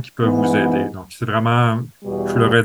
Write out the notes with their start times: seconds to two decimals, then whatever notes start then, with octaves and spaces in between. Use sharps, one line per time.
0.21 G#2 E3 G#3 B3
2.04 E2 B2 G3